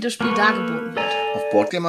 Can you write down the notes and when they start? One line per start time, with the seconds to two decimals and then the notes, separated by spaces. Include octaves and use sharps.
0.21 A#3 A4 B4 C#6
0.97 A4 D5 G#5 A#5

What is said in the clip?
das Spiel dargeboten wird. Auf Boardgame